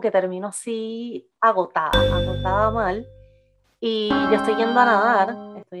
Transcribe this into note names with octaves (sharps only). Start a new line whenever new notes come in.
G1 C5
G#3 C#4 G5 C6 C#6 E6